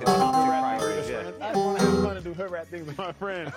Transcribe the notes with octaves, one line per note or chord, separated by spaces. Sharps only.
G2 D3 F#3 F#4 E5 G#5
C4
C4
D#4 A4
G3
B1 E2 G2 A#4